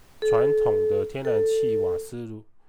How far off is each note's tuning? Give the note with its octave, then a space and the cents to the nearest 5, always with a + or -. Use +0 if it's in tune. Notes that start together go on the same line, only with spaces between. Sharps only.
A4 -35
A4 +10